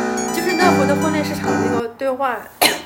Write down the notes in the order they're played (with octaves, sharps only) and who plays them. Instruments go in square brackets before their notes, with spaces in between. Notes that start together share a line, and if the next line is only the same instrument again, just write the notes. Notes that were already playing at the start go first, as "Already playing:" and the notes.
Already playing: [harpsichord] B1 B2 F#3 A3
C#6
B5
A5
G5
G2 E3 G3 C#4
B5
A1 G2 F#3